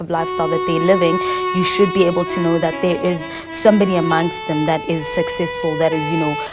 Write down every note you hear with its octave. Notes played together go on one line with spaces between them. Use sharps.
F#4
E4
C#4
E4
E4
F#4
A4
B4
A4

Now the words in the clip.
of lifestyle that they're living, you should be able to know that there is somebody amongst them that is successful, that is, you know,